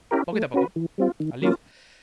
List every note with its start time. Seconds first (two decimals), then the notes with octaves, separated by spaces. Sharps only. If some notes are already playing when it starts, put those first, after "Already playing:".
0.11 C#4 E4 G4 A#4
0.33 A3
0.54 C#4 F#4 B4
0.76 E3
0.98 G3 C4 F4
1.20 D#3
1.42 F#3 A#3 C#4 F4